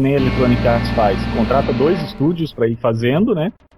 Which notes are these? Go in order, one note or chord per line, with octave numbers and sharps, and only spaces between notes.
A#1 G2 G3 A3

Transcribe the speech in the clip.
nem a Electronic Arts faz. Contrata dois estúdios pra ir fazendo, né?